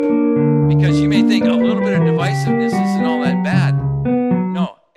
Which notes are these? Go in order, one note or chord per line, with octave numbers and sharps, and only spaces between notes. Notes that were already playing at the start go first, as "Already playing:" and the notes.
Already playing: D4 A#4 C#5
A#3
D3
D2
D4
A#3
A#3 B4 D5
G4 B4
G3
G4 B4
E3
F#4 A#4
C#3 G4
A#3 G4
G3 F#4
B3 G4
F#3
C#3
C#2
B3
F#3